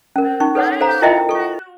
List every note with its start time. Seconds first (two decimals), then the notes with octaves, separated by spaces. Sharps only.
0.16 C#4 A#4
0.40 C#4 D#4 C#6
0.55 A4 B4 C#5 F#5
0.81 A4 C5 F5 A#5
1.02 E4 F4 A#4 D#5 E5 G5
1.29 A4 C#6